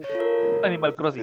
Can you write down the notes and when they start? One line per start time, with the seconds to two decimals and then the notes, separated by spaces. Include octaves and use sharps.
0.04 C#5
0.10 A4
0.15 F4
0.20 A#4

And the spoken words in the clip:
Animal Crossing.